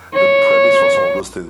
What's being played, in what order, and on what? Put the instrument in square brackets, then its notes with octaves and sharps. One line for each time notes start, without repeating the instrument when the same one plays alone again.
[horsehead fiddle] C#5